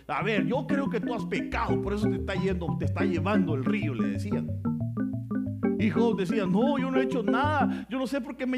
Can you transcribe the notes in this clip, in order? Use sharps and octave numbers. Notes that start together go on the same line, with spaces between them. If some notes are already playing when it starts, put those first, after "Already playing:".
D#3
G3 C4 D#4
D#3
G3 C4 D#4
F3
C4 D#4
F3
C4 D#4
C2
A#2 G3 C4 G4
C2
A#2 G3 C4 G4
D#2
C#3 F3
D#2
C#3 F3
G2
G3 C#4 F4
G2
G3 C#4 F4
A#2
G#3 C#4
A#2
G#3 C#4
G2
D#3 A#3
G2
D#3 A#3
A#2
G#3 C4
A#2
G#3 C4
G#2
G3 A#3 C#4 G4
G#2
G3 A#3 C#4 G4
F3
A#3 C#4
F3
A#3 C#4
F3
C4 G4 C5
F3
C4 G4 C5
G2
G3 C4